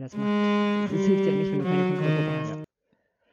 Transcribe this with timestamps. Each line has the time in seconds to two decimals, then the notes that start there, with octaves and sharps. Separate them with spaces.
0.17 G#3
0.90 G3
1.63 F#3
2.01 D#3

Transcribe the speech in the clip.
Das macht, das hilft ja nicht, wenn du keine Kontrollgruppe hast. Ja.